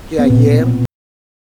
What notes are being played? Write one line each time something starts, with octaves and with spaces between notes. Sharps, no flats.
B3
C4
A#2
B2